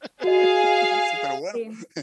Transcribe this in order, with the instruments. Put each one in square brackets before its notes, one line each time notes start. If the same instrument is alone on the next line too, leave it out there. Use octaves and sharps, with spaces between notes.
[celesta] F#4 D#5 [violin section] G#4 F5